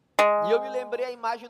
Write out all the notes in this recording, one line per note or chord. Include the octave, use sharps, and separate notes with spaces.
G#3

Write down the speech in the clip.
E eu me lembrei a imagem